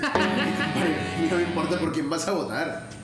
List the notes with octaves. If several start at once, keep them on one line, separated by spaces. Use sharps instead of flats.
F#2 F#3 G#3 F#4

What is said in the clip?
A mí no me importa por quién vas a votar.